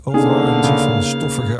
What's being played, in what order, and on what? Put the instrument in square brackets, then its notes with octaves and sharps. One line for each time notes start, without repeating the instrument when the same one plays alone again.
[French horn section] D3 [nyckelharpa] A#3 F5 [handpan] B3 C#4 D#4 [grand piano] G#4
[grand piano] C#3